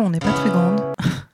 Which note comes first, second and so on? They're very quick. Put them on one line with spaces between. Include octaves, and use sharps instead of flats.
C#3 B3 E4 C#4